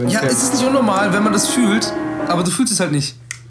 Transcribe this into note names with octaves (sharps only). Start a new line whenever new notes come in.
F3 C#4
A#2 C4
C2 B3
B3
C2 C4
C4
C2 C#4
F3
D4
C2
D#4
C2
C#4 E4
F4
E4
D#2
F4
G#3
D#4
D#3
D#2 D4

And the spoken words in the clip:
Wenn Ja, es ist nicht unnormal, wenn man das fühlt, aber du fühlst es halt nicht.